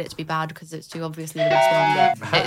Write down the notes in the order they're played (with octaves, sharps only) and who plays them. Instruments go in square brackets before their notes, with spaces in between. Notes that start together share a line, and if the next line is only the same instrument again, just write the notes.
[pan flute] E5
[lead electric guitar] F#4 A#5 [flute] G5
[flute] G#5
[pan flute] F5 [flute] F#5